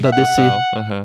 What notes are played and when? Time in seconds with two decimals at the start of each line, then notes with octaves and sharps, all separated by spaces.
0.05 E5
0.12 F#5